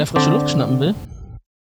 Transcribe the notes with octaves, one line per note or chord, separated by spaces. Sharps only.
D3 C4 D5 G5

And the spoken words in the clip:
er frische Luft schnappen will?